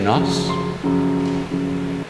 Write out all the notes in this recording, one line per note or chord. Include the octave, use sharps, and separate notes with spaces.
F#2 C#3 F3
C6
F#2 C#3 F3
F#2 C#3 F3